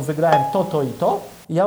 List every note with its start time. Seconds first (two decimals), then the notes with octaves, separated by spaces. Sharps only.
0.32 G#5